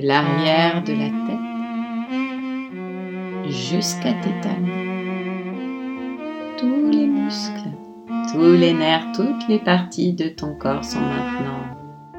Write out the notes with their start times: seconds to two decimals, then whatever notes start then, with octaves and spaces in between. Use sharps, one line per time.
0.20 E3
0.53 F3
0.83 A3
1.15 A#3
2.10 C4
2.41 C4
2.73 F#3
3.67 F3
4.62 F#3
5.57 C4
6.20 D#4
6.83 A3
7.14 G#3
8.08 A#3
8.40 C4
8.71 B3
9.02 A#3
10.60 A#3
10.92 B3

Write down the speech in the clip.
l'arrière de la tête jusqu'à tes talons. Tous les muscles, tous les nerfs, toutes les parties de ton corps sont maintenant